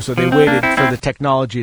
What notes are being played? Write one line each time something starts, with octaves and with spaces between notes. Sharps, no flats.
F3
C4
A#3 D4
C4 E4
C4 E4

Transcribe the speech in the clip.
So they waited for the technology